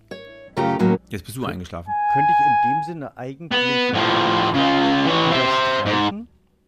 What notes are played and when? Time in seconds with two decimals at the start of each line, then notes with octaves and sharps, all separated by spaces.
0.11 C#5
0.57 F#2 C#3 A3 F4 G4 A#5
0.79 D#2 A2 F#3 A#3 C#4
1.88 G#5
3.52 B3
3.93 A2 F3
4.54 C#3 F4
5.06 E3 C#5
5.31 C5 E5
5.85 G#2